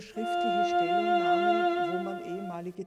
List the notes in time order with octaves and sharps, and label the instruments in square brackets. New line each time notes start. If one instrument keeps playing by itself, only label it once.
[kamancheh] F4 F5